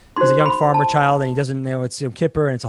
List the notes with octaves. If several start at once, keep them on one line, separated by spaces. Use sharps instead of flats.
D#4 F#4 C5 C6
C6
B5
A5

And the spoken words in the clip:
He's a young farmer child, and he doesn't know it's Yom Kippur and it's a